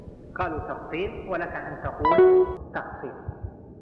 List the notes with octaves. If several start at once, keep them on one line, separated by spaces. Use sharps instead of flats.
B5
E5
F#4